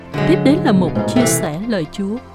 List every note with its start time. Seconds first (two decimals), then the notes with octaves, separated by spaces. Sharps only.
0.14 D3 F#3 G#3
0.45 G#2
0.75 C#2 B2
0.95 G#2
1.16 C3 E3 A3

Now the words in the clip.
Tiếp đến là một chia sẻ lời Chúa